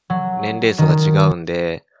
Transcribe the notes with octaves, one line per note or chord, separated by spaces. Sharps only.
F#3
D#3